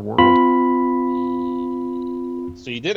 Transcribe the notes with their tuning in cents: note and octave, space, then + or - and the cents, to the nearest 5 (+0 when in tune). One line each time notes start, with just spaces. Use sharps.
C4 -30 F4 +0 B5 +0